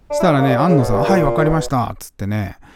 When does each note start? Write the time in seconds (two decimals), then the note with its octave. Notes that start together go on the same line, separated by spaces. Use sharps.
0.10 D4
0.20 E4
0.29 F#3
0.39 A#3
0.49 G3
0.59 F#3
0.68 C#3
0.78 B2
0.92 G2
1.07 A#2
1.37 A#2
1.46 B2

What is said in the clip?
したらね、安野さん、はい、わかりました、つってね、